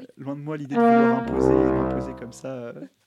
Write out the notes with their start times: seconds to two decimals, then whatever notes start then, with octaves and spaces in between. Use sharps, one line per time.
0.75 A#3
1.26 C2